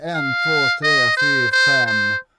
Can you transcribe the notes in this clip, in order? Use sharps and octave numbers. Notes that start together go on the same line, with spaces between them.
F5
D#5
C5
C5
C5